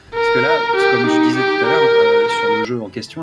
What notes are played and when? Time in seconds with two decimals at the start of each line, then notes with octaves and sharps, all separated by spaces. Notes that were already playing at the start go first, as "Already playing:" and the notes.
0.14 A#4
0.76 G4
1.06 D#4
1.36 G4
1.67 A#4
2.29 A#4